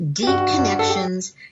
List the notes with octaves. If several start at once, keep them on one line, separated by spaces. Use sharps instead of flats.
G4
G2 F#4
G2
A4
G4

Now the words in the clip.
deep connections,